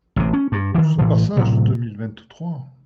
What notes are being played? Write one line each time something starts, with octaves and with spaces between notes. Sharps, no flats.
A1 C3
C#4
G2
D#3 E3
A2 E3
A2 C3 F#3